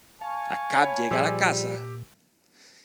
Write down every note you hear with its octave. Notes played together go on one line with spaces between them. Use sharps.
F5 G#5 A5 C#6
C#5 B5
A#2 F3 G3 G4 G#4 E6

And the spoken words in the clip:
Acab llega a la casa